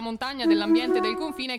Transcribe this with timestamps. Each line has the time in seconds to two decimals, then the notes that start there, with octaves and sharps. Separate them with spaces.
0.44 E4
0.65 E4
0.87 F#4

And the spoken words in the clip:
montagna, dell'ambiente e del confine